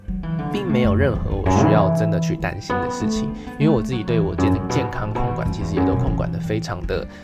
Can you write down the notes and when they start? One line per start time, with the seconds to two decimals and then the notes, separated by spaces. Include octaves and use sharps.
0.08 F#3
0.23 E3
0.39 D3
0.54 B2
0.69 A2
0.84 F#2
1.01 E2
1.15 E2
1.31 E2
1.46 F#2
1.61 E3
2.39 F#3
2.69 B3
3.00 A3
3.15 D4
3.30 D4
3.46 B3
3.61 A3
3.76 A3
3.92 F#3
4.07 E3
4.23 E2
4.38 F#2
4.53 A2
4.69 B2
5.00 A2
5.15 B2
5.31 E3
5.45 F#2
5.57 F#2
5.61 E2
5.77 F#2
5.92 B2
6.07 E3
6.83 E3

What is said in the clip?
并没有任何我需要真的去担心的事情，因为我自己对我健健康控管其实也都控管得非常的